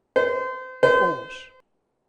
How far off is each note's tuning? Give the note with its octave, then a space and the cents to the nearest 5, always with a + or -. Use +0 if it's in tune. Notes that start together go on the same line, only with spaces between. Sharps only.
C5 -30
C5 -35